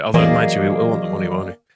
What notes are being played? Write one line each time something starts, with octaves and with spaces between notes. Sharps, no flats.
E3 F#3 A#3 G#4 A#4 D5 D#5